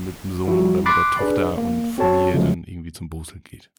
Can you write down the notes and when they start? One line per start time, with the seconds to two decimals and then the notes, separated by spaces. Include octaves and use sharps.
0.48 F3 G3 E4 F#4
0.86 B5 C6 D6 F#6 A6 C7
1.19 D4 G#4 B4 D5
1.57 A#3
1.98 C4 F#4 A4 C#5 A5
2.34 C#3 F3 F#3 G#3 A3